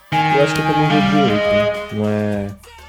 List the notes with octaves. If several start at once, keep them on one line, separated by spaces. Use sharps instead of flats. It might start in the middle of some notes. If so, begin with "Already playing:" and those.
D#3 G#5
G#5
G3 F5
G#3 D#5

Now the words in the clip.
Eu acho que eu também vou de 8. Não é,